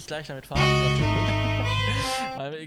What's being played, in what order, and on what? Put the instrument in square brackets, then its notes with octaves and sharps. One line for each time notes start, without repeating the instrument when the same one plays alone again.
[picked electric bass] C#2 [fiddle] F#4 D#5
[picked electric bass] G#1 [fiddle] A3 D#4
[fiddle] B4 C5
C4